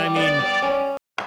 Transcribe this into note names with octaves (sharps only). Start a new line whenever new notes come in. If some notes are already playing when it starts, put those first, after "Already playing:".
Already playing: G3
B3 D5
G3
C#4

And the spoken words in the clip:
I mean